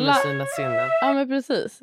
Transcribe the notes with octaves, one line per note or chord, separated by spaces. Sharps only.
C#5
F5
E5